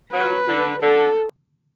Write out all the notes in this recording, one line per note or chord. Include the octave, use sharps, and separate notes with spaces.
F#3 B4
D3
D3 A4